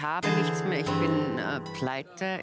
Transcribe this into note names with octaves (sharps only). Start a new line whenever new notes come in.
D3 E3 G#4 C5 A5
G2 E3 C4
B5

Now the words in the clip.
habe nichts mehr. Ich bin äh, pleite.